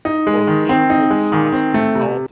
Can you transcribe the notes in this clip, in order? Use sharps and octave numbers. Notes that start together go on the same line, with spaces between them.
D#4
G#3
D#3
C4
D#4
G#3
D#3
C4
A3
C3